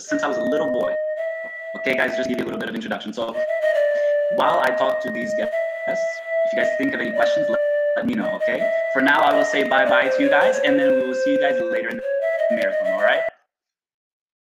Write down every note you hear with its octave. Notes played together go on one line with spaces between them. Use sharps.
D#5
E5
D#5
E5
D#5
D5
D#5
D#5
E5
D#5
D5
D#5
D#5
E5
D#5
D5
C5
C#5
C5
C#5
C5
C5
C#5
E5
D#5
D#5
D5
D#5
E5
D#5
E5